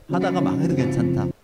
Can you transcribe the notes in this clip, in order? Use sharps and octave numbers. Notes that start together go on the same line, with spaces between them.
D#3 F#3 C#4 F#4 C#5
D#3 F#3 C#4 F#4 C#5
F#2 C#3 F3 C4
F#2 C#3 F3 C4